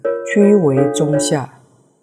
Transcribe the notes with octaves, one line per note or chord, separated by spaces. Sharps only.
F4 A#4 C#5
F4 C#5
D4 A4 C#5 F5
D4 F4 C#5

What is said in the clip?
屈为中下。